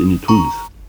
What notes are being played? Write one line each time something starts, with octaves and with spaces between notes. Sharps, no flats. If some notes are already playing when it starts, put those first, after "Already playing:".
Already playing: D#6
A#5 C#6